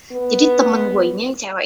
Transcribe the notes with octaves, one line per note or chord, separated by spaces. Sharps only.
B3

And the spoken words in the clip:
Jadi temen gue ini yang cewek